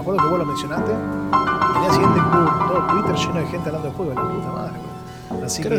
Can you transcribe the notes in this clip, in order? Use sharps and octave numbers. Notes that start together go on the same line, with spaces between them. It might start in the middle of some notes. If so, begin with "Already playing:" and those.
Already playing: F#1 E2 D3
C6 E6
G1 G2 F#3 A3
C6 E6
D6 F#6
C6 E6
A5 C6
F#1 E2 C3 E3 B5 D6
C6 E6
D6 F#6
C6 E6
C6 E6
B5 D6
C6 E6
C6 E6
F#1 E2 B2 A3
E2 B2 F#3 A3 C6 E6
F#2 F#3 A3